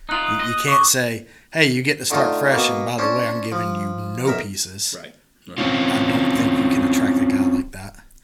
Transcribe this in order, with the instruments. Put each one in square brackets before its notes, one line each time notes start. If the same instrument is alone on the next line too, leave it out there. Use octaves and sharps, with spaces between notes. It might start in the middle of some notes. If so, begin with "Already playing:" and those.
[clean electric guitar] D#4 F4 [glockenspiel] D#6 F#6 F#7
[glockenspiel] D#6
[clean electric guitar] D#5
[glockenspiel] C#6 D6
[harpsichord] D3 A3 D#4 F4
B2 A#3
C#4 D4 C5
F3
B1 A#4 E5
[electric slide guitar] C4 C#4 F4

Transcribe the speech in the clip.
You, you can't say, "Hey, you get to start fresh," and by the way, I'm giving you no pieces. Right. Right. I don't think you can attract a guy like that.